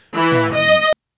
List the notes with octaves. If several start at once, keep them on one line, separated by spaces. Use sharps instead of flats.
E3
D#5